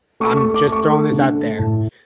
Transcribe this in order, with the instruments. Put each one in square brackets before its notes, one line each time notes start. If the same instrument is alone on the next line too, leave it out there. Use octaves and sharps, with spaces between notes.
[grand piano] A3 C#6
C#6
A3
D6
A3
C#6
A3
D3
A3
A2 A5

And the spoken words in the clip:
I'm just throwing this out there.